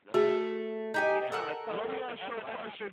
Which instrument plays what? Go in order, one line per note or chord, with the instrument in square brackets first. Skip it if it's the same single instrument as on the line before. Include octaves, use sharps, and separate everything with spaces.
[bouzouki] A3 [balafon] F#4 G#4
[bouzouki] D#4 G4 G#5
A4 A#4 F#5